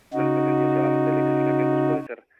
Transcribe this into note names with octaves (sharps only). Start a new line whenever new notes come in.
C#3 D#4 F#4